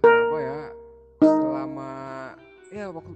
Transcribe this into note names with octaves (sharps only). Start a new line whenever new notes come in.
A#4
D#4